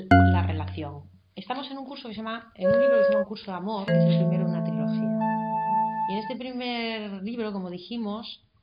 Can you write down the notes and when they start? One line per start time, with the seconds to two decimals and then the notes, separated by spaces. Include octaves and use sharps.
0.11 F#2 F5 F#6
2.63 C#5
3.88 E3 A3 C5
5.20 A5